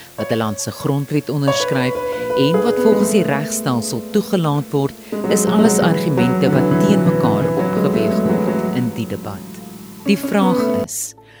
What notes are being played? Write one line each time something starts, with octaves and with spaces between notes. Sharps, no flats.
C#5
C#5
B4
B4
B4
B4
B4
G#4
B3
G#3
A3
G#3
F#3
G#3
F#3
G#3
F#3
E3
F#3
D3
E3
E3
E3
E3
E3
E3
F#3
G#3
A3
G#3
E3
F#3
F#3
C#4
C#4
B3
A3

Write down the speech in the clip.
wat 'n land se grondwet onderskryf en wat volgens die regstelsel toegelaat word, is alles argumente wat teen mekaar opgeweeg word in die debat. Die vraag is: